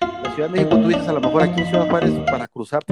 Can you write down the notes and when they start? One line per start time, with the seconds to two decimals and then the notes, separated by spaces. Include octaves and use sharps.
0.02 F4
0.25 G#4
0.58 D#3
0.71 A2
0.94 D4
1.23 D#4
1.40 F3
1.58 B5
1.74 D#4
2.02 D#2
2.28 F5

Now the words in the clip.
La Ciudad de México, tú dices, a lo mejor aquí en Ciudad Juárez, para cruzar